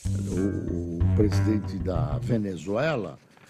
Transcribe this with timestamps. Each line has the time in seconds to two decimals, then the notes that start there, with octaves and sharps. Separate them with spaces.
0.05 G2
0.32 G2
0.37 F#2
0.68 F2
1.00 F#2
1.23 F#2
1.32 G2
1.64 F#2
1.80 F2
1.95 B2
2.12 A#2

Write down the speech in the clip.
o, o, presidente da Venezuela